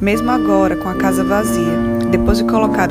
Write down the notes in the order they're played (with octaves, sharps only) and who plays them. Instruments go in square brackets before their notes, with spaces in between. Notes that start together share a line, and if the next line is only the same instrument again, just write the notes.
[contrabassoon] D#3 [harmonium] D5
[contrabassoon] C2
A#2
[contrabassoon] C#2 [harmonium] B2